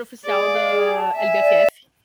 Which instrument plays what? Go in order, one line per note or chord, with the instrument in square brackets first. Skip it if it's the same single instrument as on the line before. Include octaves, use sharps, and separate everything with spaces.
[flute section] G#4 [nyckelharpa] D5
[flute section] F5
G#4
A5
[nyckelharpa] E5 [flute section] G#5
[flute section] D5